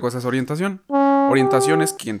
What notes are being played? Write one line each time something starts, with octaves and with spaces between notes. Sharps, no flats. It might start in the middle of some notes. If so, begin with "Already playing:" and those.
C#4
G4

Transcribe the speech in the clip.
cosa es orientación. Orientación es quién